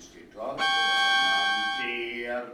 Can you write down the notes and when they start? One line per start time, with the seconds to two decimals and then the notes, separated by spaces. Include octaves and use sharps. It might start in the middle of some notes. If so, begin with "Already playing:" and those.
0.59 G5 C#6